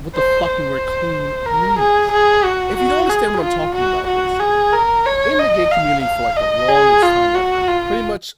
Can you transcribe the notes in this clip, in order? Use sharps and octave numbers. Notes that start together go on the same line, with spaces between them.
C5
C5
A#4
G#4
G#4
F#4
F#4
G#4
F4
F#4
F#4
G#4
A#4
C#5
D#5
F5
F5
D#5
G#4
F4
F#4
F4